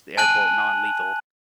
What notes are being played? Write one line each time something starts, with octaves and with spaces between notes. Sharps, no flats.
G#5 A5 F#6 D#7 F#7